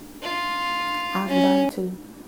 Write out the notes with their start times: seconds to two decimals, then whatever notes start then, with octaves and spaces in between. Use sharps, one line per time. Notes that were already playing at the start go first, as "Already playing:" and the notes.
0.22 F4
1.28 C#4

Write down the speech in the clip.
I've learned to